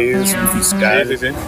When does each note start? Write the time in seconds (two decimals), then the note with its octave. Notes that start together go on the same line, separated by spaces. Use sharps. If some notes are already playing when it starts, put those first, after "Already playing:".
0.14 G3
0.32 F#3
0.72 G3